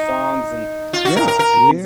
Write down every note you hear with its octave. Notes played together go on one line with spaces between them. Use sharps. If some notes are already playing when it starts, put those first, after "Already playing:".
Already playing: D#4
F4
F#4
A#4
A#4
A#4